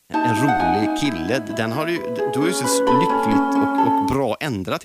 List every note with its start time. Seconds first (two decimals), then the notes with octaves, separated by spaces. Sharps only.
0.14 D#4 A5
0.37 D#4
0.48 F#5
0.59 D#4 G#5
0.82 D#4
1.05 E4
1.28 E4
1.50 E4
1.74 E4
1.96 B4
2.19 G#4
2.41 C#4
2.64 B4
2.87 A4 B5
3.09 C#4
3.32 C#4
3.55 C#4
3.78 A4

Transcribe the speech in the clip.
en rolig kille, den har du, du har ju så lyckligt och, och bra ändrat